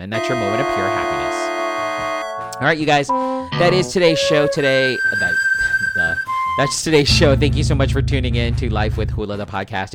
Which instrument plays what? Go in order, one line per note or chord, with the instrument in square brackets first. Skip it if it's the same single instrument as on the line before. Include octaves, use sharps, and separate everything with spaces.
[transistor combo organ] D#4 C6 [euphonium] F4 [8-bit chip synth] E5
[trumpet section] A3 C#5 F#5
[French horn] C4 [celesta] B5
[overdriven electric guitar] D2 [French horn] B2
[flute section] C#5
G6
C6
[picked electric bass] G1 C#2 B2 A3